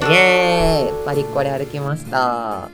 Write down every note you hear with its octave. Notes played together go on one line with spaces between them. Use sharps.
D4 F#4 A4